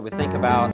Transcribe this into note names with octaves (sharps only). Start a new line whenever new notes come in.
G3
F#2 F#3
G2 G3
A2 A3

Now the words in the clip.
would think about